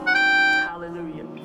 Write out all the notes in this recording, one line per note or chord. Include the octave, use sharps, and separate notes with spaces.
F#5
G5